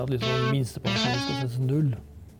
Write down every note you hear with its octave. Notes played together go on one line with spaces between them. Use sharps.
A3
G3
A3
B3
C#4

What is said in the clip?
at liksom minstepensjonen skal settes null.